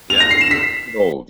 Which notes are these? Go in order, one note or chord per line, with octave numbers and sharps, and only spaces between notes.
F7
A#6
C7
E7
B6